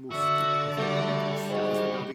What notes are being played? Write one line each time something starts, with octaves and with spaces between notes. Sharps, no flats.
D3 F#4 D5 E5
G3 A3 F#4
G#2 F#4